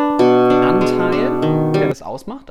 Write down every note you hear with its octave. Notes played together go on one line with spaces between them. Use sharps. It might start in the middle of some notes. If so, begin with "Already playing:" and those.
Already playing: D4 B4
B2
D4
G#3
D4
D#3
G3